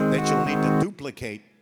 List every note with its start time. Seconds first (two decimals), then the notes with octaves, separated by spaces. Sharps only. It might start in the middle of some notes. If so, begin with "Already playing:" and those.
Already playing: D#3 G#3 C4
0.18 F#4
0.46 D#3 G#3 C4